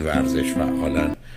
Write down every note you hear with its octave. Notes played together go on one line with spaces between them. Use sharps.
C4 E4
C4
D4